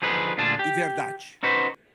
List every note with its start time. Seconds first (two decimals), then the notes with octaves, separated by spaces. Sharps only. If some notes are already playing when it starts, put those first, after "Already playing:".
0.02 D3 F3 D#4 G#4 B4
0.38 D2 A#2 D4 F4 G#4 A5
0.59 G4
1.43 C#4 D#4 F#4 B4 C5